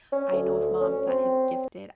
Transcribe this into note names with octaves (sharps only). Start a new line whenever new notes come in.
C#4
D2
C#4
C4